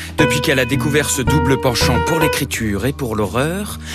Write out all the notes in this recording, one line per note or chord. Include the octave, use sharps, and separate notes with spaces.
B2 A#3 D4 B4
B2 A#3 D4
E2 C#3 E3 B3 A#4
E2 C#3 E3 B3 B4
A#4
A#4
B4